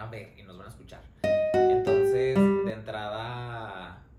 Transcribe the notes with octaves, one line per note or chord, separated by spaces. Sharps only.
D#5
F#4
G4
G3